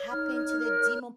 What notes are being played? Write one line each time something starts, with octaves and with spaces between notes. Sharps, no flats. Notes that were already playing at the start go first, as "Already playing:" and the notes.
Already playing: C#5
D#4 F6
C#5 F6
A#4